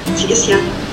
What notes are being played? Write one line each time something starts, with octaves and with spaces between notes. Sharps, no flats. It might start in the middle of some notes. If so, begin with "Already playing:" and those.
F#2 D3 G3 E4
F4